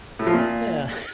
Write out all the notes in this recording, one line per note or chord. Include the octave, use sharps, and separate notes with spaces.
A2
F3
A#2